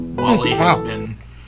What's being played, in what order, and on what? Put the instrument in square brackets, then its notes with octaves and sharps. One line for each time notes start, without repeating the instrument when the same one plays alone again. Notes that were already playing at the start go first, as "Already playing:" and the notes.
Already playing: [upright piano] E2
[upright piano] B2 [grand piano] B4
[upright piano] E3 [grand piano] A4
[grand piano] G4
A4
[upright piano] B4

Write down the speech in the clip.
Hmm. Wally has wow. been.